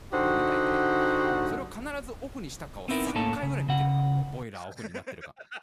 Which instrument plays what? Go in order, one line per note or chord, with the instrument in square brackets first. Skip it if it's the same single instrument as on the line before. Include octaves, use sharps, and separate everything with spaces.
[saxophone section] D3 D#4 F#4 G4 C5
[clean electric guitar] B3 C4 D#4 E4 A#4
A2 A#3 C#4 A4 A5
C#3
C#3 F#5